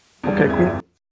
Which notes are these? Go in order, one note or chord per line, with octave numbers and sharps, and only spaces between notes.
E2 G2 C#3 G3
G1 E2 E5 G#6